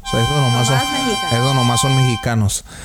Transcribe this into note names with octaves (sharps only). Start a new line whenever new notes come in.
G5 C6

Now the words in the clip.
O sea, eso nomás, son, eso nomás son mexicanos.